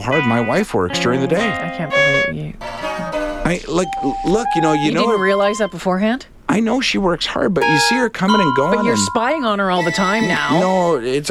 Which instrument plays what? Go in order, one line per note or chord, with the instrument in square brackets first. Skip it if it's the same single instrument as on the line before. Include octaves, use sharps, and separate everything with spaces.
[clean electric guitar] B3 B4
F3 C#4
C4 D#5 F5
[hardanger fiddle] C#5
[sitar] A2
F#3 C#4 D#4
G2 D4 B4
[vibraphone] G5
[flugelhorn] G#5
[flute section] C6
[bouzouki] A#4 [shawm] G#5
[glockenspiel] B5 C6 F6
[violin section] E4 A4 B6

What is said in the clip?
hard my wife works during the day. I can't believe you. I like, look, you know, you, You, know, didn't realize that beforehand? I know she works hard, but you see her coming and going. But you're spying on her all the time now. No, it's